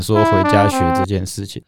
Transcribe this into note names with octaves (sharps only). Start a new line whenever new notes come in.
E4
D4
C4